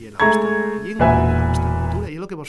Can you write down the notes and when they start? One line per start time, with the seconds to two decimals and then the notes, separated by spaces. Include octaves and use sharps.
0.20 G#3 A3 A#5 C#6 G#6
0.99 E1 A#2 F#4 B4 E5 G#5